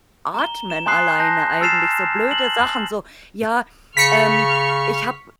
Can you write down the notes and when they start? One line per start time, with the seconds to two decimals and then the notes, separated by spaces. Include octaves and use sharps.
0.34 A#5 G7
0.70 E7
0.86 G#5 A#5 C6 D#6 F#6 C7
1.19 A5 G6 A#6
1.61 E6 F6 A6 C7 E7 F7
2.31 F#7
3.97 C#3 C#6 F6 B6 C#7